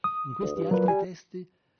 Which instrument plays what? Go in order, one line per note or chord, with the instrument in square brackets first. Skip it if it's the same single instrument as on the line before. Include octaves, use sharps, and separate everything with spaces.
[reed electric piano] D#6
[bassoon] D2
G2
[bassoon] A#2 [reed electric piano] F#3 B4
[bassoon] G3 [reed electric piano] G#5